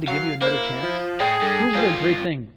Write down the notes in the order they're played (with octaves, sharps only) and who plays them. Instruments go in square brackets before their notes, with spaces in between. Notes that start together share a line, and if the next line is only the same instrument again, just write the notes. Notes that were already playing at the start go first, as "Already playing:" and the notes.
[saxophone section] F#2 E3 F#3 [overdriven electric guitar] F5
[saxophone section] A#3 [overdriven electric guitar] E4 [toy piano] C5 C#5
[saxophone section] F3
[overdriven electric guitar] A2 [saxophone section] G#4 [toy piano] C#5 D5 G5
[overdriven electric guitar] G2 [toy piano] A4
[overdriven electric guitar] G2 F4 [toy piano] B4 C#5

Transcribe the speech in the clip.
to give you another chance? Here's the great thing